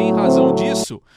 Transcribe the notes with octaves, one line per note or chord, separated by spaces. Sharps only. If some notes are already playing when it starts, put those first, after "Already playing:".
Already playing: A2 F#3 A3
C4